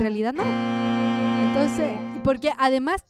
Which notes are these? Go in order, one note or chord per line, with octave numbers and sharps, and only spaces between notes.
A#2 C4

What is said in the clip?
realidad no. Entonces, porque además